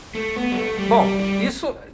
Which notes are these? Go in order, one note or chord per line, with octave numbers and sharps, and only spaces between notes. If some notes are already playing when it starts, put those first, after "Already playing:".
A3
B3
G3
A3
G3
G3
G3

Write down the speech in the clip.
Bom, isso